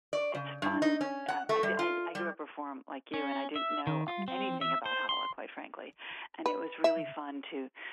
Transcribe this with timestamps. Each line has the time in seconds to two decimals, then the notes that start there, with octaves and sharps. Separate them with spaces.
0.13 D5
0.35 C#3
0.62 G2
0.82 D#4
1.01 C#4
1.28 F#5
1.49 A3
1.63 G3
1.79 F4
2.15 G3
3.14 C#4
3.56 E5
3.87 D#3
4.08 F4
4.28 C4
4.61 E5
4.86 C5
5.09 C6
6.46 B4
6.84 E5